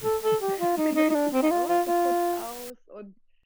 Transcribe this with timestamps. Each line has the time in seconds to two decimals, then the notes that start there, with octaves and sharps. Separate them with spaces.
0.04 A4
0.23 A4
0.41 G4
0.60 F4
0.78 D#4
0.96 D#4
1.10 D#4
1.15 D4
1.33 C4
1.43 D#4
1.51 F4
1.69 F4
1.87 F4